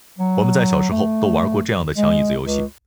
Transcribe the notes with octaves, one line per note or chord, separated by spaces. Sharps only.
F#3
A3
G#3
C#2